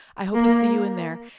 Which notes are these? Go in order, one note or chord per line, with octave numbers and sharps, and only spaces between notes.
A#3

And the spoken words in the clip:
I hope to see you in there.